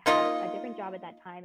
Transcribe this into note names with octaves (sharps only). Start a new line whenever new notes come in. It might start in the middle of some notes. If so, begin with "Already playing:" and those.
A#3 D#4 F4 D#5